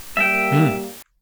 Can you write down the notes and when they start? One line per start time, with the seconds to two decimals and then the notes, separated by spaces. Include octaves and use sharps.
0.17 G3 A#3 E5 G5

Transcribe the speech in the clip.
Mm.